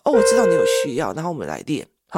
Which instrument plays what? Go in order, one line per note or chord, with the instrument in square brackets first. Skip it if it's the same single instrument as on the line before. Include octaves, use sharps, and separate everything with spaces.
[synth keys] A#4 [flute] C5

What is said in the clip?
哦，我知道你有需要，然后我们来练。